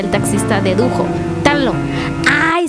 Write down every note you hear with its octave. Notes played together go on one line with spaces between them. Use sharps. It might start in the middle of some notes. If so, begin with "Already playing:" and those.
Already playing: F3 A3 D4
A1 A2 C#3
A3
D4
F3
G1 E2 G2
E3
G1 E2 G2
C#3
E2
E3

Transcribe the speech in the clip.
el taxista dedujo, Talo, ay